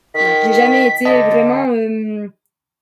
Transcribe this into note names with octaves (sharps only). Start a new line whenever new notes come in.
D#3 B6
D3 D#5 A5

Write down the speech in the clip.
J'ai jamais été vraiment euh,